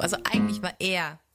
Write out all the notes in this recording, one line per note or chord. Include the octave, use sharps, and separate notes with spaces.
A#2
G#2